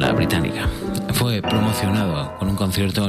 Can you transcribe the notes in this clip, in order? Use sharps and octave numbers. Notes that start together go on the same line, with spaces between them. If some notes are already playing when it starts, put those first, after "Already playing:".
E2 A2 G3 C#4 D4
G3
F2 B2 F#5 F7
F1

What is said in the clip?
la británica. Fue promocionado con un concierto